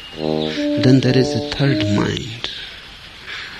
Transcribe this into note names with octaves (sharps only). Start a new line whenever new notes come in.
D#2
D4
D3
D#4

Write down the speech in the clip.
Then there is a third mind